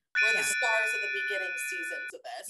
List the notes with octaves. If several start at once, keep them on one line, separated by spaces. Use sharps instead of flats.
F#6 A6 D7 D#7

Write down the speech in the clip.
were yeah. the stars of the beginning seasons of this.